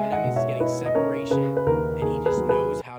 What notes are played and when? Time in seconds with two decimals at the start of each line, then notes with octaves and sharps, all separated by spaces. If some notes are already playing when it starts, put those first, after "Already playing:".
Already playing: G#3 E5 G#5
0.12 D#5 F#5
0.24 B2
0.36 C#5 E5
0.60 E4 B4 D#5
0.86 D#5
0.95 C#4 A#4 C#5
1.31 C#3 G#4 B4
1.57 B4
1.66 D#2 A#4
2.02 D#2 G#4
2.26 G#4 B4
2.37 F#3
2.49 G#4 B4